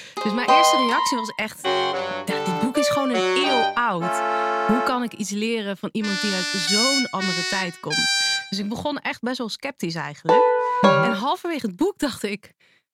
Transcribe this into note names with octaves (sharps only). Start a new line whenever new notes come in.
G#4 C5
B4 D#5 G5 C6
A#5 B5
F#2 C#3 F#3 F#4 G5 C6
G2 F#3
D3 G3 A4
D5
F#3
G2 D4 D#5 G5
A3 C#4 F4 A4
D4
F#5
F#4
G5
A4 B4
G3 C#5 F6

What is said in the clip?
Dus mijn eerste reactie was echt... Ja, dit boek is gewoon een eeuw oud. Hoe kan ik iets leren van iemand die uit zo'n andere tijd komt? Dus ik begon echt best wel sceptisch eigenlijk. En halverwege het boek dacht ik...